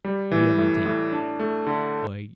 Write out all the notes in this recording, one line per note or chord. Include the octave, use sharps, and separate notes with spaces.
G3
E3
A2
A2
D4
A3
D3